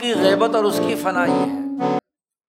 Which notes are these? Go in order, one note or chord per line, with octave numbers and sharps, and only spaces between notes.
A#2 F3 A3 D4
A#2 F3 A3 D4
C4
D3 F#3 B3 C#4
D3 F#3 B3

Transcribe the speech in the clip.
کی غیبت اور اس کی فنا یہ ہے